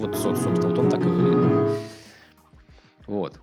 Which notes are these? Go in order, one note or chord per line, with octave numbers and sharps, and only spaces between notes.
G#2
F#2 A2
G#2 B2
A2 C#3
F3 G#3
G#3
D3 F#3
C#3 F3
C#3 F3
B2 D3
A2 C#3